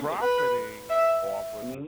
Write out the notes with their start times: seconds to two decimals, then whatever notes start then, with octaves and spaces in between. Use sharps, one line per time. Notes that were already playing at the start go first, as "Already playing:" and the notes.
0.21 B4
0.90 E5